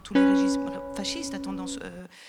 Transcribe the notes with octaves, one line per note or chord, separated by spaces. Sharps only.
C#4 B4